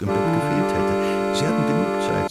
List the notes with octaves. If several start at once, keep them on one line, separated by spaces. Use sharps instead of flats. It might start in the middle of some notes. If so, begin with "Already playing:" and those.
G3 D4 F4 A4
E3
D3
G3
G3
A3
G3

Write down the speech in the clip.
im Bett gefehlt hätte. Sie hatten genug Zeit,